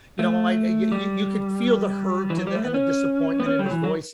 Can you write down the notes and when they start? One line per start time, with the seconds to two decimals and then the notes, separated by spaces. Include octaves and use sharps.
0.19 A3
0.92 G3
2.30 E3
2.37 F#3
2.47 G3
2.55 A3
2.65 B3
2.74 C#4
3.40 B3
3.46 C#4
3.59 G3
3.65 F#3
3.71 E3
3.83 F#3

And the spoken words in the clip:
You know, I, you, you could feel the hurt and the, and the disappointment in his voice.